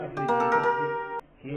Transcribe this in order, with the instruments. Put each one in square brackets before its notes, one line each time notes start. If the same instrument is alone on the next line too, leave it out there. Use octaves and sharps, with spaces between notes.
[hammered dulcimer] G4
A#3
A4
A#4
A#4